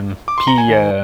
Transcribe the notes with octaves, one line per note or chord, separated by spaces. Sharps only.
D6
C6
A#5
G#5
D#3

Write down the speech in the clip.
puis